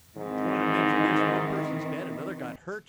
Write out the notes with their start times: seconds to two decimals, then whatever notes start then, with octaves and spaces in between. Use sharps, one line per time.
0.17 G#2 D#3 E3 C4